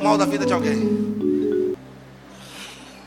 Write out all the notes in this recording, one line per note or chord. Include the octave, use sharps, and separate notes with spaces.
E3 D4 D5
C#4 C#5
G#2 B3 B4
A3 A4
G#3 B3 G#4
D4 F#4
G#4
F#4